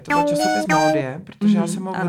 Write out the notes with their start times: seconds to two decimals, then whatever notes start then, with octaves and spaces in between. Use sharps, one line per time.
0.10 D4 A5
0.39 D#4 F#5
0.69 D#4 G5